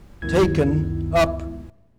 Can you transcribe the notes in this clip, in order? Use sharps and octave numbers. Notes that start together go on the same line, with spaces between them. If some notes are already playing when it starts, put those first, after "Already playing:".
C#2 F#2 D#3 B3 E4 G#6